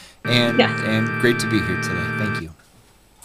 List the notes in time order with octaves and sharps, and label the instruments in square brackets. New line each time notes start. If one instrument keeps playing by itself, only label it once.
[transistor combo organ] A#2 D#3 A3 G4 D6